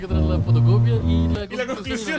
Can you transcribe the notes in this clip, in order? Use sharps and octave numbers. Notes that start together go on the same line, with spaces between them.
D#2
A#2
E2